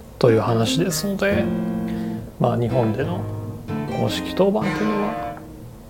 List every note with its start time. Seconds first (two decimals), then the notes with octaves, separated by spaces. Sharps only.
0.28 C#4
0.48 F3
0.67 C4
0.90 D#3
1.30 A2 F3 A#3
2.69 C#3 G3 E4 B4
3.01 G#2 B2 D#3
3.68 A2 D3 A3
3.88 G4 C5 C#5 G5
4.07 F2 G#3 D#4 D#5
4.61 D3 D#3 F3 B3